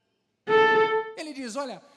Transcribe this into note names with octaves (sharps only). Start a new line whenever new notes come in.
A4